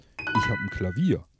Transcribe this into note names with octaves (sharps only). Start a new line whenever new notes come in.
D#7
F#6
B5
B6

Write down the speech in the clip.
Ich habe ein Klavier.